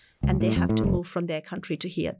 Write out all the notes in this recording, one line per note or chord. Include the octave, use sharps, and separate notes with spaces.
C#2
A2
F2
A2
F1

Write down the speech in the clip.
and they have to move from their country to here.